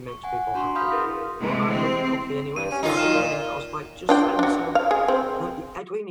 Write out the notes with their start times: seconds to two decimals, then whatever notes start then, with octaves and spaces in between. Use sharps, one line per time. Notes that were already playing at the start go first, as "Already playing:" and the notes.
0.08 C#6
0.24 F#5 G#5
0.54 D4 F#4 A#5 C6 C#6
0.75 F5 B5 C6 D#6 F6 G6
0.91 E4 G#4 A#4 B4
1.40 C3 E3 G#3 A3
1.70 C4
2.56 G2 D#7
2.71 C#4
2.83 D#3 D#4 F4
2.97 F6 E7
3.14 A#2
4.09 D4 F4 G5
4.39 D4 F#4
4.75 F5
4.91 G#4
5.08 C4